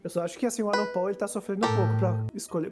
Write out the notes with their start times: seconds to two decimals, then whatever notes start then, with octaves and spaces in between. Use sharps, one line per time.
0.73 B4
1.63 A2 G4 A4 A#4